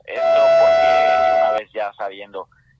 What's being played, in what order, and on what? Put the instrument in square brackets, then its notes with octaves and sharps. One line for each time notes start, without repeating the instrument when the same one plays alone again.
[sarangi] E5 [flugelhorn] F#5